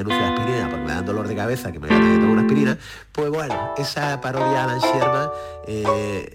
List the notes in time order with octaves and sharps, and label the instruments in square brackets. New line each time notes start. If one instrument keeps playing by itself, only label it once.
[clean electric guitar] B3 F4
A3 F4 G4 A4
[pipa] E3 G3 A4
B2
F3 D#4
F3 C4 E4 A4
F#4 A4 D5
G4 B4 C#5 C#6